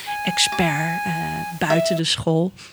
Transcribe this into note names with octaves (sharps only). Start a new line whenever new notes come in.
G#5
D6
E5